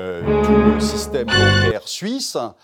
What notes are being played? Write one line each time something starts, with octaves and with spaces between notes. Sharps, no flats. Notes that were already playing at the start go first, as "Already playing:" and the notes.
D2 G#3
G1 G2 F#4 C5 F#6 A6